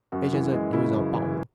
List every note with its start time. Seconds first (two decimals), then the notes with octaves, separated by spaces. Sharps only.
0.12 F#2 F#4
0.33 E3
0.53 G#3
0.73 C#3 E4
0.95 F#2
1.14 E3